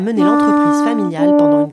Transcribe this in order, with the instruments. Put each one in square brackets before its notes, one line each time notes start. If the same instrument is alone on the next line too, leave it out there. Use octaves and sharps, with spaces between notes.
[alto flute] D4
[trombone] D4